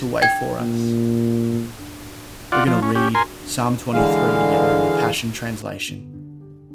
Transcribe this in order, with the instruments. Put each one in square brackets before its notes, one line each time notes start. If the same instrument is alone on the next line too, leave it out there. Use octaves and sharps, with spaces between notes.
[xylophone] G5 G#6
[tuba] A#2
[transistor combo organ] F4 D5 F#5
F3
C#4
C#4 G4
A#4 G#5 C6
[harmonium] D3 E3 G#3 F5